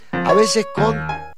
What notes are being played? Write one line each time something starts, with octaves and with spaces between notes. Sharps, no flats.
F2
C#5
D#2
G#5